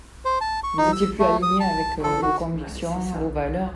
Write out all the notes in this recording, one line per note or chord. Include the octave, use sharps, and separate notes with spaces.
C5
A5
C#6
D#4
E6
A3
D#6
A5
A4
F#4